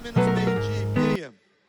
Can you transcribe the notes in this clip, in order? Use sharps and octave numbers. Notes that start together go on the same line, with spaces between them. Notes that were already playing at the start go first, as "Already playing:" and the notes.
B2 F#3 A3 B4
A#4
A4
A#4
G#2
D#3 G#3 B3